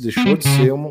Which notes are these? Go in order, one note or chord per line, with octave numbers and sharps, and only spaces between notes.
B3
G3
C#3